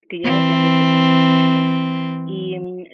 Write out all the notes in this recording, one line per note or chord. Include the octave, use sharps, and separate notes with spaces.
E3 C4